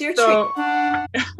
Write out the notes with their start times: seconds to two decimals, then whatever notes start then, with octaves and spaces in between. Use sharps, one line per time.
0.20 C#6
0.56 D4 F#5